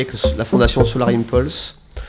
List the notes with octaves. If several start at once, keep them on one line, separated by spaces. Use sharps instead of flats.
D2 C5
C3 G3
A2 A#4
G3
D#2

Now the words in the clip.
avec la fondation Solar Impulse